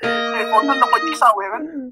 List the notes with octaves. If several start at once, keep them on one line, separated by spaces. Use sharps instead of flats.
A#3 D#5